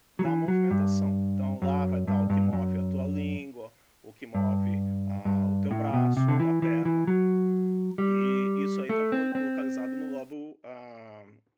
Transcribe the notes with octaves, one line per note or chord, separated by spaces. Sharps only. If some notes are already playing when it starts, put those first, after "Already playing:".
F#3
E3
F#3
G2
F#2
G2
G2
F#2
G2
G2
A2
B2
C3
D3
E3
E3
E3
F#3
G3
A3
C4
C4